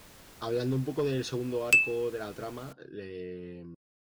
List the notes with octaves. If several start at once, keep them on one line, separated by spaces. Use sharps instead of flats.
E7